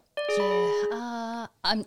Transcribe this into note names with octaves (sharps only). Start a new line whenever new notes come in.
D5
G#4
B5
G#4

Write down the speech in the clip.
Yeah, uh, I'm.